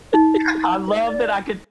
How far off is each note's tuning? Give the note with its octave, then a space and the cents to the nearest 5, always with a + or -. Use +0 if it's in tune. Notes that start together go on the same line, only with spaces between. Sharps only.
D#4 +35